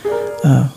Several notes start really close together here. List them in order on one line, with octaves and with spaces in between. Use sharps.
G#4 D5 A#4